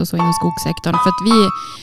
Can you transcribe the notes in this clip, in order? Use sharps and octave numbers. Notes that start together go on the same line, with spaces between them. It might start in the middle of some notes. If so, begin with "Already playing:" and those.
A5 C#6
B5 D#6
C#6 E6